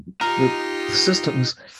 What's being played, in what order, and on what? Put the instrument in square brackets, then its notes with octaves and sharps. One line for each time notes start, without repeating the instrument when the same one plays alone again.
[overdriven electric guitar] D#4 [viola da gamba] F4 G4 [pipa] A#4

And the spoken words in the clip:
the systems